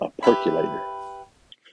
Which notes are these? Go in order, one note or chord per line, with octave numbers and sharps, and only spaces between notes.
G4 B4 E5 B5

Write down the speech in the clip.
a percolator.